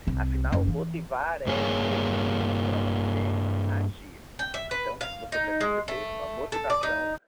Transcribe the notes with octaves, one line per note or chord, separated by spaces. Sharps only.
C2 C4
F#1 C#4
E3
G2 A#3 G#4 C#5
G5
E5
B4
F5
D#4
G#3
A3
A4
D5
D#4